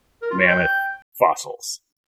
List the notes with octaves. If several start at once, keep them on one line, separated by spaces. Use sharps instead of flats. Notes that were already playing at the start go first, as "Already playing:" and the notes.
A#4
F4
C#5
G5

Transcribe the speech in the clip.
mammoth fossils.